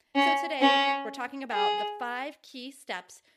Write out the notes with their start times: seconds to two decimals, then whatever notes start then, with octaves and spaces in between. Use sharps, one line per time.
0.15 C#4
0.61 C#4
1.52 G#4